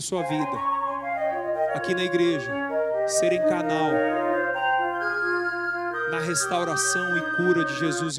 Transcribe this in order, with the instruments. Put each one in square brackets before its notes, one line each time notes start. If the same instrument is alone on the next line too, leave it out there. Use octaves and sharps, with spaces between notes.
[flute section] C5 F5 G#5
G5 A#5
C#4 G#5 C6
A#5 C#6
C#5
A#5 C#6
A#5
C#4 G#5 C6
F5 G#5
C#5
D#5 G5
F4 C#5 F5
D#5
A#4 D#5 G5
C#5 F5
F4 C#5
F4
G4
C#4
A#4 D#5
G4
C#5
D#4
A#4 F5
G5
D#4 C#5 F5
F4
C5
C5 G5 A#5
F4
G6
G#4 F6 G#6
F4
F4
F4
A#4 D#6 G6
C#5 F6 G#6
G4 D#6 G6
G4
C#5
D#4
D#4
C#5
F4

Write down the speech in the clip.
sua vida, aqui na igreja, serem canal na restauração e cura de Jesus